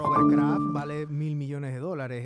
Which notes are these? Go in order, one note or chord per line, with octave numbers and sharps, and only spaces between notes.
C6
D3 A3 D4 D6